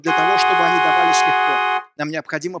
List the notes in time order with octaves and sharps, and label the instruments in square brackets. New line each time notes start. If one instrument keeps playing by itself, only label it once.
[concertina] F#4 G#4 F#5 C6 D#6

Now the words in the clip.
для того, чтобы они давались легко, нам необходимо